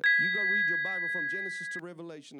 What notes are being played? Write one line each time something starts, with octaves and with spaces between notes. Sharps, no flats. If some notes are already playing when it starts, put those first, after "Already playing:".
G#6 B6